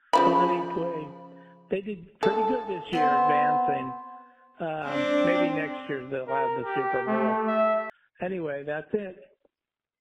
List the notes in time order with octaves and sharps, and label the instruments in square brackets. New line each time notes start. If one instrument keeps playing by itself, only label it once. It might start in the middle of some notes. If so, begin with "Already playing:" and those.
[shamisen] C#3 F3 B5
A4
[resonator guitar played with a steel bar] B3 C4 C5
[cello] C4 D4
[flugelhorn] A#4
G4
A3
E5